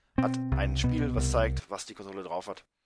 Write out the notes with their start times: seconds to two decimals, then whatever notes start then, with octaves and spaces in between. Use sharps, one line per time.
0.18 B2 C4
0.51 C2
0.84 B2 B3
1.17 C2